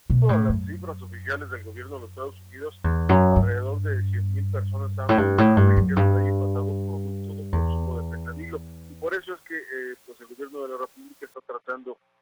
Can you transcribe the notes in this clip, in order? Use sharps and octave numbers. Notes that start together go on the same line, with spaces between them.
B2
A2
F#2
E2
F#2
G2
A2
G2
A2
G2
F#2
G2
E2